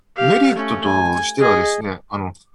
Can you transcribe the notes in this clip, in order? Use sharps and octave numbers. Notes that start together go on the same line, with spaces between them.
G4 F5
A3 C#4
G#5
G#4 D#5